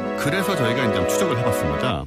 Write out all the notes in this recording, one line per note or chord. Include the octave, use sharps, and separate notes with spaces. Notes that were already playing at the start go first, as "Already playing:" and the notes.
Already playing: G#2 F#3 B3 C#5 E5
B4 D#5